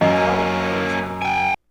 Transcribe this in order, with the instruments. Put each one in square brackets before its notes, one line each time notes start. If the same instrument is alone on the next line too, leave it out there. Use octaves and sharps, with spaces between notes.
[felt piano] F#2 [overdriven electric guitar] A#3 C#4 [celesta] D#5
[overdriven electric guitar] G5 G#5